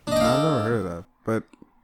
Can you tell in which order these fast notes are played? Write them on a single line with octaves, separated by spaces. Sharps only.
D4 D#5 G5 F5 A4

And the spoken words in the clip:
I've never heard of that, but